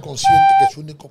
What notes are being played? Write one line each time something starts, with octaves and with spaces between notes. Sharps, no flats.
G5